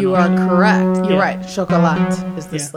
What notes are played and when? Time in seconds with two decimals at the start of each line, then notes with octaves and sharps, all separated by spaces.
0.15 F#3
1.69 F3
1.96 F#3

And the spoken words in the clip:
you are correct. You're Yeah. right. Chocolat is this Yeah.